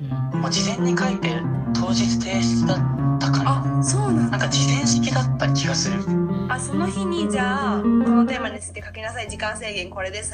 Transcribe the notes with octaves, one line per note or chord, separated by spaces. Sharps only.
C3
E3
G3
F3
G3
E3
C3
A#2
A#2
A#2
E3
C#3
C3
C#3
C#3
C3
C#3
C3
A#2
C3
C#3
A#2
C3
C#3
E3
G3
F3
G3
G3
G3
G#3
G#3
G3
G#3
A#3
C4
A#3
C4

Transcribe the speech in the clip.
うん。もう事前に書いて当日提出だったかな。あそうなんだ。なんか事前式だった気がする。うん。あその日にじゃあこのテーマについて書きなさい時間制限これです。